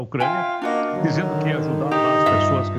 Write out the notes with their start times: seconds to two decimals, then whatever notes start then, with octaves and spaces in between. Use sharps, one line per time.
0.20 F4 E5 G5 G#5
0.62 A#3 D4 F#4 D#5
0.94 D3 D#3 F#3
1.91 D#4 G4
2.26 G2 F4 E5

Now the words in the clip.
Ucrânia, dizendo que ia ajudar lá as pessoas que